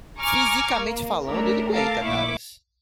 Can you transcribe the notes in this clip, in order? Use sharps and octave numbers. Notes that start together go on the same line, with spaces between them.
G#5 A#5 C#6 D6 F6 G#6
A#3
A3 C#4 D4 E4 A#4
A4 A#4 F5 A5 D6
A#1 A#2 E4 C#6 D6